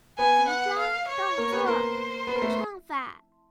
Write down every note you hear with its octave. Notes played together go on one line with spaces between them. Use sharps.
B3 B4 G#5
F#5
F5
C#5
A#3 A#4
B3 B4
A#3 A#4 C5
B3 B4
A#4
A3 A4